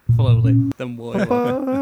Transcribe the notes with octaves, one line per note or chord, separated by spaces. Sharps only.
A#2
A#2
C#4